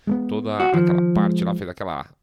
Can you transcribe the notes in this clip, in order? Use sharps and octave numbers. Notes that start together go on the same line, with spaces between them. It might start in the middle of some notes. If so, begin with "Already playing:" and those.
G#3 A#3 B3
F#4
D#3 F3
G#3